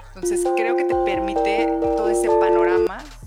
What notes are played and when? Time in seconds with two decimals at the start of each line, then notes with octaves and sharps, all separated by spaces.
0.23 F4
0.45 C5 G5
0.69 F4
0.90 C5 G5
1.14 E4
1.36 A#4 D5 G5
1.58 E4
1.82 A#4 D5 G5
2.05 F4
2.27 A4 D5 A5
2.49 F4
2.72 A4